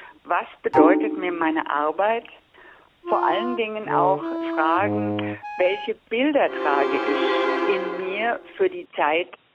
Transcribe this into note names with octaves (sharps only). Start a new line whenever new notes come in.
D4 D#4 F#4 A4 G5 A#5
F4
D3
E4
G#2
G#5
C#4 E4 F4 G4 G#4 C5